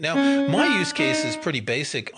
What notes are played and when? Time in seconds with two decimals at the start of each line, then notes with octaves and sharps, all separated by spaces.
0.14 C#4
0.57 D4
0.98 D#4